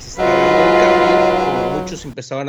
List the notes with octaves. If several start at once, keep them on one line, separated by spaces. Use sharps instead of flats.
C#2 G#2 F#3 F4 B4 D#5